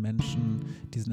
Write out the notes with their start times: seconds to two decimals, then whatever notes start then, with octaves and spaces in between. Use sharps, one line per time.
0.19 C#3
0.23 A3
0.28 E3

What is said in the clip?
Menschen, diesen